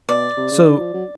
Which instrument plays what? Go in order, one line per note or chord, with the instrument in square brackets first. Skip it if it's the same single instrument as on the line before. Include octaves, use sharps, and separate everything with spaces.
[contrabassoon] B2 [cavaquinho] D5
[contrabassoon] C3
C#3
D#3
F3
F#3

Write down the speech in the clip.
so